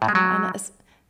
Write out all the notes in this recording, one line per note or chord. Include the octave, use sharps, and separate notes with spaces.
A2
G#3
F#3